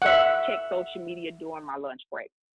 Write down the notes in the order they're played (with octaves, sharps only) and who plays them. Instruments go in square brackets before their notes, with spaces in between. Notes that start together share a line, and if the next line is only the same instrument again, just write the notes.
[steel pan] E5 F#5